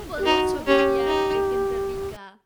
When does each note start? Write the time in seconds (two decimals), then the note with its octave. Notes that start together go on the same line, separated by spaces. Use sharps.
0.19 G4
0.26 D#4 F#4
0.67 C#4 G4
1.07 D#4